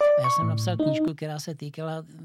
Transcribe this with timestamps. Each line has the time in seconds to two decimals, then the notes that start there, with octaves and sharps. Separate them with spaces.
0.01 D5
0.24 C#6
0.42 A2
0.79 D#4